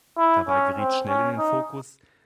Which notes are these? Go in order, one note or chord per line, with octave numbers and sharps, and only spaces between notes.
E4
C#4
C4
C#4
D#4